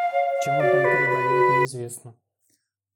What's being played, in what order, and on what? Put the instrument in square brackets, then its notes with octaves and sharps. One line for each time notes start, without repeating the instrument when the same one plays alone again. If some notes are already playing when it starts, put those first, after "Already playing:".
Already playing: [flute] F5
[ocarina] C#5
[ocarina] C#5 [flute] F5
[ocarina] F#4 [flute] D5
[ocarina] F#4 G#4 [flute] B4
[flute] B4
[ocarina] F#4